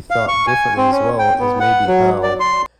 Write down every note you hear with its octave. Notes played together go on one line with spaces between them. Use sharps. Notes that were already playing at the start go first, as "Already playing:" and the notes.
F5
C#6
G#5
C4
C#4
G5
B3
F#5
F#3
D5
C6